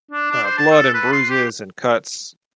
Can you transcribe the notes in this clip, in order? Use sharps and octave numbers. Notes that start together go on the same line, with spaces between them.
D4
D4
C5
A5
A4
B4
C6
G4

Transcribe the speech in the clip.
uh, blood and bruises and cuts